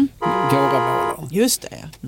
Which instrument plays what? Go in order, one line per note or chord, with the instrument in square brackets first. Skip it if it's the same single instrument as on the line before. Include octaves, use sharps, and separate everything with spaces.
[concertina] F4 G#4 A#4 B5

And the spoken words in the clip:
Mm. Gåramålaren. Just det.